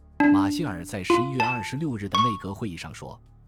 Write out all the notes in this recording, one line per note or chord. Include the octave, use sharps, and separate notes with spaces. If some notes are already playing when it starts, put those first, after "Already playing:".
D4
F4
A5
C#6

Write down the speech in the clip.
马歇尔在十一月二十六日的内阁会议上说